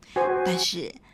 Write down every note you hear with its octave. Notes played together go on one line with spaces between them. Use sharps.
F#4 C5 G#5